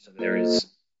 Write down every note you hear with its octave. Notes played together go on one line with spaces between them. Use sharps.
A#3 F4 A4 C5 D#5